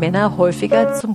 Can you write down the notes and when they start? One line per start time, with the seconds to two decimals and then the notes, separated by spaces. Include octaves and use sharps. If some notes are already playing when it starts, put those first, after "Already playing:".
Already playing: D2 C#3 A3
0.71 C#4 C#5